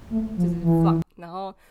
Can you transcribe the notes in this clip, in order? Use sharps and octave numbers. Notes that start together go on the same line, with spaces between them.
A3
F3
E3